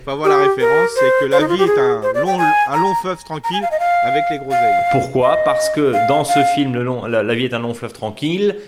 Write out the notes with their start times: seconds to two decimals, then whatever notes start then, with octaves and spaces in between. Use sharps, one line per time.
0.24 G4
0.60 A#4
0.96 C5
1.32 C5
1.40 D#4
1.49 F4
1.58 G4
1.67 G#4
2.03 C5
2.14 D5
2.26 G5
2.38 G#5
2.74 A#5
3.44 A#5
3.53 G#5
3.62 F5
3.71 D#5
3.80 F5
4.51 F5
5.22 D#5
5.93 F5
6.29 F5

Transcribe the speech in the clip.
Faut avoir la référence, c'est que la vie est un long, un long fleuve tranquille avec les groseilles. Pourquoi? Parce que dans ce film, le long, la, vie est un long fleuve tranquille.